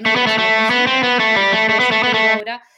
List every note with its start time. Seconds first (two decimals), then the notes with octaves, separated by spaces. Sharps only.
0.06 A3
0.16 B3
0.27 A3
0.38 A3
0.71 B3
0.87 C4
1.03 B3
1.20 A3
1.36 G3
1.52 A3
1.69 A3
1.80 B3
1.92 A3
2.04 B3
2.14 A3